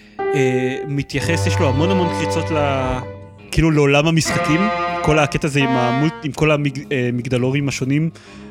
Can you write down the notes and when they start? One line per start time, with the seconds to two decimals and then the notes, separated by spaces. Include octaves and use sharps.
0.19 G4
1.19 G2 D4 B4
4.26 F3
5.61 A#3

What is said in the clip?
אה, מתייחס, יש לו המון המון קריצות ל... כאילו לעולם המשחקים, כל הקטע הזה עם, המול, עם כל המגדלורים השונים,